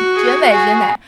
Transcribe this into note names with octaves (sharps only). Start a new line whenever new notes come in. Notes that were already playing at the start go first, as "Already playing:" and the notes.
Already playing: F#4
G#4
F#4 G#4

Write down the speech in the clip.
绝美绝美！